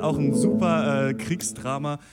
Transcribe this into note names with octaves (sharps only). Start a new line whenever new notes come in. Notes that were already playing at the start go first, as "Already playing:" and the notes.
Already playing: A2 G#3 A3
E3 C#4
B3
A3
B3
G#3
A2 A3